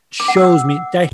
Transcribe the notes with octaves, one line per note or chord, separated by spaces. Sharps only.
D6
F#5
E6